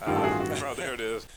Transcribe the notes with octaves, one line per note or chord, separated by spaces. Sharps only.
A1 G2 D#3 F4 G4
A4
F#4 G#4
F4
F#4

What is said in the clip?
Uh, bro, there it is.